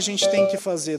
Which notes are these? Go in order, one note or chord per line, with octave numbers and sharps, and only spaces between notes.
G3 D5
D5